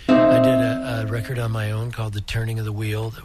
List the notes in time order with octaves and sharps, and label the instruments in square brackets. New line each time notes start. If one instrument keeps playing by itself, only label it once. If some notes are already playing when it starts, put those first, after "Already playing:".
[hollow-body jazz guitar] C4 D#4 C5 E5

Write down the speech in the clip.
I did a, a, record on my own called The Turning of the Wheel that